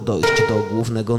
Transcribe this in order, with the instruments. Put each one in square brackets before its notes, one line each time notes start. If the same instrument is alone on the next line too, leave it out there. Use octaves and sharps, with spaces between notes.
[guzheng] A#4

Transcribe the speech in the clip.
dojść do głównego